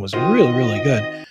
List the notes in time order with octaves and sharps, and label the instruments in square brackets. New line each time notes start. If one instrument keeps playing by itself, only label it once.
[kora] D#3 C4 [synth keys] F4 [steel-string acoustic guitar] F#4 C5 [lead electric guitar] D#5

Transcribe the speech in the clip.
was really, really good.